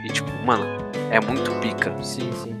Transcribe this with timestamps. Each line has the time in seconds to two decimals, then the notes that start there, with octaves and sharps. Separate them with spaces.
0.09 D3 C#4
0.52 G#3 B3
0.93 D3 B3
1.22 D4
1.36 F3 G#3 B3
1.50 F#4
1.78 C#3
2.20 F3 A3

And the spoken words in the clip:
E, tipo, mano, é muito pica. Sim, sim.